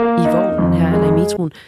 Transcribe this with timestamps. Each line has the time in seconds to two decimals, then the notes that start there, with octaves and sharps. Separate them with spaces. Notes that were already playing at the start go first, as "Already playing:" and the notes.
Already playing: A#3
0.25 D#4
0.58 F2
0.92 G#3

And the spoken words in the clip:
i vognen her, eller i metroen.